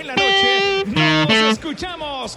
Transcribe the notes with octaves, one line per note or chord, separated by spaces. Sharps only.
G4
D#3
A3